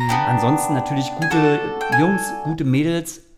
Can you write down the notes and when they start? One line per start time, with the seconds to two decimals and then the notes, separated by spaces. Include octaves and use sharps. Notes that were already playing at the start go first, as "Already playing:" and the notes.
Already playing: A#5
0.09 B3 D4 G4
1.22 G#5
1.30 D4 F#4 A4 A5
1.81 G5
1.92 G#5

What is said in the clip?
Ansonsten natürlich gute Jungs, gute Mädels,